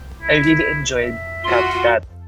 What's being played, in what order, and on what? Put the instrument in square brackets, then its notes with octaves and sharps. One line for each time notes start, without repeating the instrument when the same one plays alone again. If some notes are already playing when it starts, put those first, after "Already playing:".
[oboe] E4
E5
[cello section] F4 F#4 [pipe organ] C6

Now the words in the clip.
I really enjoyed Cat Cat